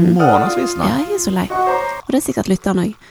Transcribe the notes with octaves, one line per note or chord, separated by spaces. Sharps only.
A4 D5 F#5 D#6 F6
F4
F#4 D#5 F#5 C#6
C5 C#5 A#5 C6 D6